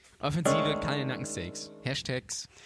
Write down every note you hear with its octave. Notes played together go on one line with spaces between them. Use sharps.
D#3 G#3 A3 C#4 D4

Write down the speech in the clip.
Offensive, keine Nackensteaks. Hashtags.